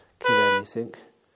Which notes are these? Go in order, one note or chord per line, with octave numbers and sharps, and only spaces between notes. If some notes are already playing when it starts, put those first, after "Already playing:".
B4